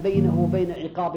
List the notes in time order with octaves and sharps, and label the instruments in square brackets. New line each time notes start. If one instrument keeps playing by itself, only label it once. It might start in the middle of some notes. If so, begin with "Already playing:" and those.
[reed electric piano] G2 D#3 F#3 A#3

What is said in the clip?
بينه وبين عقاب